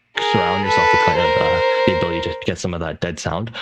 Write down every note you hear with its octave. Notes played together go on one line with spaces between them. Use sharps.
G#4 A#4
A4 B4
A#4 C5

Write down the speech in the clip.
surround yourself with kind of uh, the ability to get some of that dead sound.